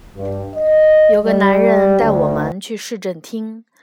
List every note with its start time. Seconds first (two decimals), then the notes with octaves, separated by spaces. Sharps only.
0.16 G2
0.54 D#5
1.24 G3
1.99 D2